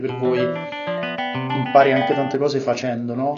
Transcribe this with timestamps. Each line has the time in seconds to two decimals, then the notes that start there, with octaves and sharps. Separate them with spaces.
0.09 B2
0.25 E3 C5
0.37 E3 D5
0.47 C5
0.56 D4
0.72 D4
0.87 F3 D5
0.98 E5
1.03 B3
1.08 E5
1.18 B3 G5
1.35 C3
1.50 D4 A5
1.65 B3 G5
1.81 B3 E5
1.92 D5
1.96 B3 F5
2.01 G5
2.12 D4 G5